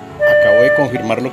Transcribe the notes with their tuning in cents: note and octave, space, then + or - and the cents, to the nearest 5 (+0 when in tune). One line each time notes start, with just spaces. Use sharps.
D5 +20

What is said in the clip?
acabo de confirmar lo